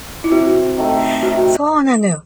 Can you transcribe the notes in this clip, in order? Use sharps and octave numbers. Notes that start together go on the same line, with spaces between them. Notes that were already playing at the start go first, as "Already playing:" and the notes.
E4
C3 F#4
D#3 A3
C3 F#4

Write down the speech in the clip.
そうなのよ。